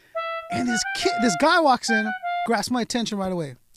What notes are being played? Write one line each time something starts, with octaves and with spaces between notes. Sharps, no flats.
E5
F5
F#5
G5
F5
G5
F#5
F5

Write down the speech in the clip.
and this kid, this guy walks in, grabs my attention right away.